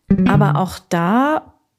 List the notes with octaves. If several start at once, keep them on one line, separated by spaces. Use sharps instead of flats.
G3
F#3
B3
D3